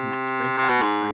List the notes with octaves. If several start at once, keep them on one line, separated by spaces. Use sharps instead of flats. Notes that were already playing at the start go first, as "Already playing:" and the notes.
Already playing: C3
C3
B2
G#2